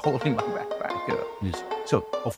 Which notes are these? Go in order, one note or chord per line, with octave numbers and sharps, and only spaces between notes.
A#4
A#3
G#4
D#5
F4
A#4
F#3
A4
D5